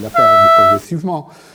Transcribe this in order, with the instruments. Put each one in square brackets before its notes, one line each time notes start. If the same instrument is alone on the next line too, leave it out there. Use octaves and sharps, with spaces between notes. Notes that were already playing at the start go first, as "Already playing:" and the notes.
[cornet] E5